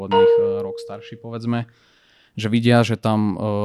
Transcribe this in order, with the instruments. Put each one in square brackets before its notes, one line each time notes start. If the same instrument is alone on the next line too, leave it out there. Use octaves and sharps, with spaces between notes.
[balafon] A#4 A#5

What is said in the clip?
od nich rok starší, povedzme, že vidia, že tam